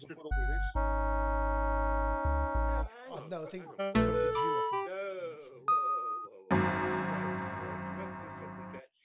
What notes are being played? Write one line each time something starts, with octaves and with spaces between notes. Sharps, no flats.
G1 F#5
G#1 C#4 D#4
C#2
A1
G3
A#1 A3 A4 B4 A6
B4
B5 D6
G4
D#6
G#1 F#2